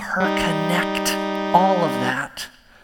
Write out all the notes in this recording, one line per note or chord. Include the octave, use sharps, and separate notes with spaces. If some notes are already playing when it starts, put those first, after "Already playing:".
G3 D#4